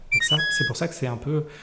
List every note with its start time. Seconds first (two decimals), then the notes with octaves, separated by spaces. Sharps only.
0.12 D7
0.21 A#6
0.29 F#7
0.38 G#6